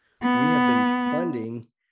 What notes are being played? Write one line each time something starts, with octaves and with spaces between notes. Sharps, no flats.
B3